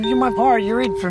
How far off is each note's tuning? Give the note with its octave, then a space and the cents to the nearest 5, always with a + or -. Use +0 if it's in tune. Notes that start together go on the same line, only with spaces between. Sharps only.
G4 +0 A#5 -10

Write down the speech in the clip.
You're my heart. You're it for